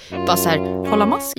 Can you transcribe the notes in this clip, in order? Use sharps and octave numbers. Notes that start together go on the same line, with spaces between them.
F#2 F4
C#4